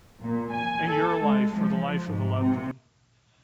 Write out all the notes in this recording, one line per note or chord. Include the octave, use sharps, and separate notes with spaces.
A#2
G#5
A4
G#3
F3
G#2
C3